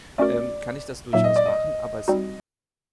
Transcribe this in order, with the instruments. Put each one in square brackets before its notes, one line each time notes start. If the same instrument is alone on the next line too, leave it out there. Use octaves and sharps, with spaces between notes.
[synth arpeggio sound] A3 C#4 F#4 A#4 [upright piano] D5
[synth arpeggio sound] A#2 F#3 A#3 D#4 [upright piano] E5
[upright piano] D#5
D5
D#5
[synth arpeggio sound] G3 C4 D#4 F#4